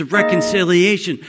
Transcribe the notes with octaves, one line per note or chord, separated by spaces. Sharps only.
A#3 D#4 G#4 D#5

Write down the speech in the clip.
of reconciliation.